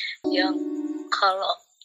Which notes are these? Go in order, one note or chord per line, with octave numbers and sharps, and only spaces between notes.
D4 D#4 F4 F#4